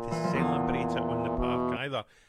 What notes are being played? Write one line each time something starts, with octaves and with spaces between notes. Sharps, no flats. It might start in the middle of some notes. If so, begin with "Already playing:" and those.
Already playing: A#2
E3
F3
E2 E3
B2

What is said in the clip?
to celebrate it on the park either.